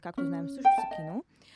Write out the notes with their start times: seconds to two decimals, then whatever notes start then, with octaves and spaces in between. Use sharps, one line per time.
0.18 C#4
0.65 G5
0.78 A5
0.91 D#5